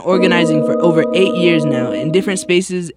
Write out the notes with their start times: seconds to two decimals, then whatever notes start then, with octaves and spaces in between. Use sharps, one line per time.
0.12 A#3 C4 D#4 B4 D#5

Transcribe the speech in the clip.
organizing for over eight years now in different spaces